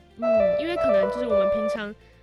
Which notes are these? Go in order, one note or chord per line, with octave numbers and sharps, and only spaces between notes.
E5
D5
E5
D5
B4
D5